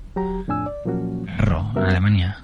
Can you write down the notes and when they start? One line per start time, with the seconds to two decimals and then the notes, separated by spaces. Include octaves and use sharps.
0.16 F#3 G4 A#5
0.48 F2 A2 D4 G#5 E6
0.66 D5
0.85 A#2 F3 F#3 A#3 C#4 F#4
1.43 D3
1.76 G3 B3 C#4 F#4 A#4 E5